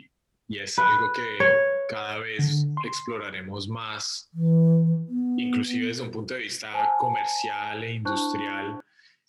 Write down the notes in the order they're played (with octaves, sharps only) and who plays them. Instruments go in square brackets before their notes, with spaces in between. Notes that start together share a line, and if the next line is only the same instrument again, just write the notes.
[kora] B4
C#5
[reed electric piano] D3
C6
[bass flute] E3
B3
[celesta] C5 G#5 A5
D4 E4 C5 A5 C#6 F#6